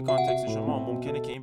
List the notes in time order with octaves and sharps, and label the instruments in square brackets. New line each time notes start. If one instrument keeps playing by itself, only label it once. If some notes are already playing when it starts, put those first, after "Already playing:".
Already playing: [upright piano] C3
[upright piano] F#4 [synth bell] E5
[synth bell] F#5
[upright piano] F#4 [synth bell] E5
[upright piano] A2
C4
B2
A4